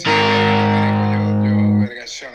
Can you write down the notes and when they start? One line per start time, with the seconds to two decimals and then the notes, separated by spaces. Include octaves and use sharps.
0.06 G#2 A#4